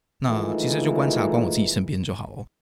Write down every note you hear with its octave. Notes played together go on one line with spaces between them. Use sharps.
D#3 E3 G#3 A3 D#4 F4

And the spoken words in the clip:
那其实就观察光我自己身边就好哦。